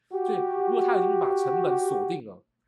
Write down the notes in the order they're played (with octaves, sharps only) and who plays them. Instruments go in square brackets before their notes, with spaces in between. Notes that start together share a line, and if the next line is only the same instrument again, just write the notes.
[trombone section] F#4 G4